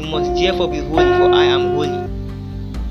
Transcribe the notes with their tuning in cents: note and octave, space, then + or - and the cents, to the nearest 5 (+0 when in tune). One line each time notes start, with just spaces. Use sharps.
F4 +25
F4 +45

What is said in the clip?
must therefore be holy for i am holy